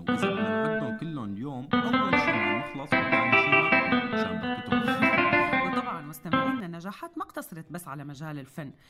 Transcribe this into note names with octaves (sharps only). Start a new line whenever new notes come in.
B3
G3
A3
B3
C4
B3 D4
E4
D4 F4
C4 E4
C4 E4
E4 G4
E4 G4
C4 E4
B3
A3
B3
B3
C4
C4 E4
E4
D4 F4
D4 F4
C4
B3
C4